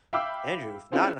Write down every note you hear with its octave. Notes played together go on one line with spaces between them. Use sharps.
E5 F5 G5 B5 D6 E6
C4 C#4 E4 F4 G#4 C5